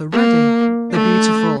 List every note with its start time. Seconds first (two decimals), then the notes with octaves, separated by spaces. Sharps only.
0.11 A#3
0.94 A3